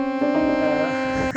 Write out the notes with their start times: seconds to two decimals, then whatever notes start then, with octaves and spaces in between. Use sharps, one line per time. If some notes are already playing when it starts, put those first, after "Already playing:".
Already playing: C4 C#4
0.21 D4
0.35 D#4
0.47 D4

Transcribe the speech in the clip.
E,